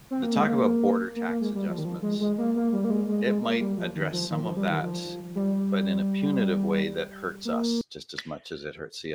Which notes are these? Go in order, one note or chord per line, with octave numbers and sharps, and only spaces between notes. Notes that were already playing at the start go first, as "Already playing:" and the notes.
C4
A#3
G#3
A#3
A#3
A#3
G#3
G3
F3
D#3
F3
G#3
G#3
A#3
A#3
G3
A#3
G#3
G#3
G#3
A#3
G3
F3
D#3
F3
D#3
F3
G3
D#3
F3
G3
A#3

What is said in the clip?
the talk about border tax adjustments, it might address some of that but in a punitive way that hurts us just as much as it hurts the